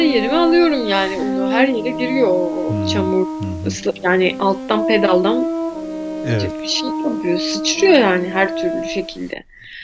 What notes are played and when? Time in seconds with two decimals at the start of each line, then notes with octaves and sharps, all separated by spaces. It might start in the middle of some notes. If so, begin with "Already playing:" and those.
Already playing: A2 G3 C4
0.66 D#4
1.17 C4
1.67 E2 C3 E3 G3 D#4
3.71 G2 E3 G3
4.21 C4
4.71 E4
5.21 E4
5.72 D#2 D#3 F#3 D#4
6.73 D#4
7.24 D#4
7.74 C2 B2 G3 E4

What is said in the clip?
yerime alıyorum yani onu. Her yere giriyor o Hmm. çamur. Hı. Isla, yani alttan pedaldan Evet. bir şey yapıyor. Sıçrıyor yani her türlü şekilde.